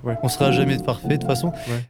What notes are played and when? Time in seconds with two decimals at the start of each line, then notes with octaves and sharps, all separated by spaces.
0.08 E5
0.24 F#5
0.40 F2 D3 F#3 A3 F5
1.03 F2 C3 F3 A3 F#5
1.25 F5
1.46 E5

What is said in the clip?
Ouais. On sera jamais parfait de toute façon, Ouais.